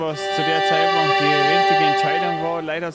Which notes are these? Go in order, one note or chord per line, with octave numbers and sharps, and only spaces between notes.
G4 D5